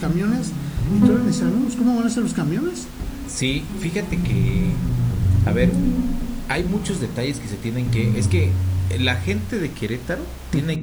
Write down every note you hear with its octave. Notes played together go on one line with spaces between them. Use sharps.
F3
D#3
C#3
A#2
G#3
B3
C#4
B3
A#3
G#3
F#3
F3
F3
B2
F3
F3
C#3
B2
B2
A#2
F#2
F#2
A#2
F3
F3
C#4
B3
A#3
A#3
F3
D#3
C#3
A#2
A#2
G#2
F#2